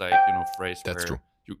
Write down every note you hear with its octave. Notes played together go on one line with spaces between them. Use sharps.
G5